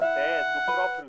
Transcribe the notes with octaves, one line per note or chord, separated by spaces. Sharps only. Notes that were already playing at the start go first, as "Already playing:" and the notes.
E4 E5 F#5
B4 B5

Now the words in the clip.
né? até do próprio